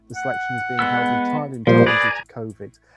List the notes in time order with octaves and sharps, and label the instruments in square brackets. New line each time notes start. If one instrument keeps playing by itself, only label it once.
[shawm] F#5
[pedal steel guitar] G#3 B3 E6
[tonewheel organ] A#2 G3 A#3 [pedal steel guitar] F3 [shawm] C5
[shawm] G#4 [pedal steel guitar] B4 D5 [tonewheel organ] G#5 A#5